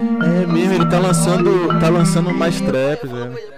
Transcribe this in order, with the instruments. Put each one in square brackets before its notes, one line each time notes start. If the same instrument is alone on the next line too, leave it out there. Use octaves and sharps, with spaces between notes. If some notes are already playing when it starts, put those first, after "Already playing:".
Already playing: [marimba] A3 [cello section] A#3
[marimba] F3
E4
E3
E3
F4
[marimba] E3 [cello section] A3
[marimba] E3 [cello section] G3
[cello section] G3 [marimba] C4